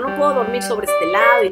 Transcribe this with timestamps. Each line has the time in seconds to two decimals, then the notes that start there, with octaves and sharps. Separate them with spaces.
0.07 G3
0.88 D5
1.20 C#5